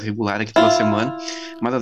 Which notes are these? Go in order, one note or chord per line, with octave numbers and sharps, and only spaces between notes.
E4 F4